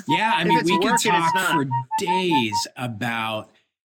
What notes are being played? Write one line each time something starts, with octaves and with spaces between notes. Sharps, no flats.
A#5
A5
A#5
A#5
B5
A#5
A#5
A5
B5
A#5
B5
A#5
A5
A5
A#5
A5
A#5